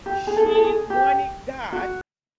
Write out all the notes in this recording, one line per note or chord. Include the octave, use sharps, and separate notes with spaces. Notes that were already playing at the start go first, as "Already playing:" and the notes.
G4
G#4
A4
G#4
A4
G#4
G4
F#4